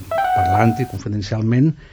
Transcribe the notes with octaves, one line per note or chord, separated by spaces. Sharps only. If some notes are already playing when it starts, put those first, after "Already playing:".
E5
G5
F#5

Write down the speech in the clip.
parlant i confidencialment